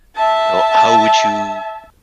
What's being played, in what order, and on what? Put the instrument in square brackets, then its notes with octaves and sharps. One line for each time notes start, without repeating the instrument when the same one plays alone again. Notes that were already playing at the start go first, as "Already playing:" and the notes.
[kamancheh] E5 A5